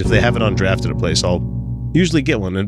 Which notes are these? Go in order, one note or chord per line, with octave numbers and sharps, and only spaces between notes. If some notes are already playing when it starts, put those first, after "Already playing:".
B1 A#2 C#3 F#3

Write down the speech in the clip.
If they have it on draft at a place, I'll usually get one.